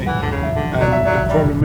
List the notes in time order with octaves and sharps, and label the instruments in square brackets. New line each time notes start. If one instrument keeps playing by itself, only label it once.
[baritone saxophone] E3 [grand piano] F#5
[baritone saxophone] D3
C#3
[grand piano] E5
[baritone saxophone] D3
[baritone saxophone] F#3 [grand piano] D5
[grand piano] E5
[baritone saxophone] F#3 [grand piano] D5
[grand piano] E5
[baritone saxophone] G3 [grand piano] D5